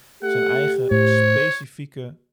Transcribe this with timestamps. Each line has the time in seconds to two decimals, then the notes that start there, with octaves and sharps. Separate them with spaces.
0.23 A3 G4 F#5
0.91 A2 C5 C#5